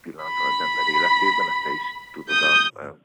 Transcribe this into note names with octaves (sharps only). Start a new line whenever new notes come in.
B5
D#6 G6